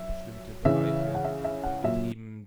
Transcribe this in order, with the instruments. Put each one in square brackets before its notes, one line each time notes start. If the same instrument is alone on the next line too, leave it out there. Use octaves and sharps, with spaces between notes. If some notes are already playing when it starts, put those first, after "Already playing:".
Already playing: [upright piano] F#3 E5
C#3 E3 E5
F#5
E5
E5
F#5
A#2 F#3 E5